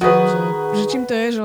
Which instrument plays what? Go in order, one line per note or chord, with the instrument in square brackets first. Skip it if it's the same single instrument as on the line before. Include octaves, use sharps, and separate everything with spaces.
[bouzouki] D#3 G#4 [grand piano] F#4 [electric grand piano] B4 F#5